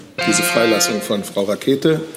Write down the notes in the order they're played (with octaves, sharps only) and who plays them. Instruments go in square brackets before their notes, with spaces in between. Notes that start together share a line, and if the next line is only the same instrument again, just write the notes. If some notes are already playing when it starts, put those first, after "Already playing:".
[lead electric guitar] C5 F5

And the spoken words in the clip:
diese Freilassung von Frau Rakete.